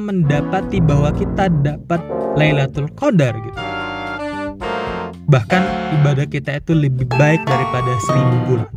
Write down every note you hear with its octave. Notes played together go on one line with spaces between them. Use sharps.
G#2 E3 B3 C#4
F1 A#1
F#2 C3 F3 A3 C#4
D#3 F#3 D4 F5
D4
F3 F#3 A3 A#3 D#4 C5
D2 F#3 C5 F5 F#5
A3 G4 A4 G#5 A5
A3 A#3 A4 F5 F#5 C#6
E2 B2 D#3 F3 D#5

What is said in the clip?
mendapati bahwa kita dapat Lailatul Qadar gitu. Bahkan ibadah kita itu lebih baik daripada seribu bulan